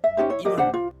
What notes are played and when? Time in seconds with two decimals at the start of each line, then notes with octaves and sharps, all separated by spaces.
0.04 E5
0.17 C#4 D#4 G4 C5
0.30 E4 C#5
0.45 G4 A#4 D5 D#5
0.58 D4 C5 F#5
0.74 F4